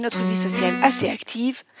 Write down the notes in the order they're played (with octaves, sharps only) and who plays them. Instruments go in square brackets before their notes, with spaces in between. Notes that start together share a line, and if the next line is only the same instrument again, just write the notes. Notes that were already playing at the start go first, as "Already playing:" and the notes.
[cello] F#3
B3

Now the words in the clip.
notre vie sociale assez active,